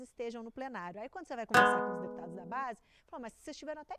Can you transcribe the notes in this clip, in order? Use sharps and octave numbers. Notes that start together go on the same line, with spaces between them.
G#3 B3